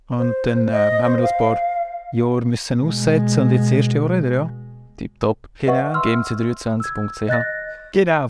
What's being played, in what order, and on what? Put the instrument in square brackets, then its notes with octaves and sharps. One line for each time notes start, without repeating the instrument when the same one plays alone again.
[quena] C5
D#5
C5
F5
[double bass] B2 G#3
[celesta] B4 D#5 E5 F#5 C#6
C6 E6 F6
E6 G#6
D#5 F#6 A6 A#6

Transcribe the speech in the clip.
Und dann äh, haben wir noch ein paar Jahre müssen aussetzen und jetzt das erste Jahr wieder, ja. Tipptopp. Genau. gmc23.ch. Genau,